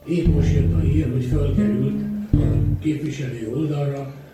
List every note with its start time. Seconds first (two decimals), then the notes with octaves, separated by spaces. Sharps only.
0.25 F#1 E2 E3
1.05 B2
1.32 F#1
1.57 G#3
2.33 F#1 A2 D3 D4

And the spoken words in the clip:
Épp most jött a hír, hogy fölkerült a képviselő oldalra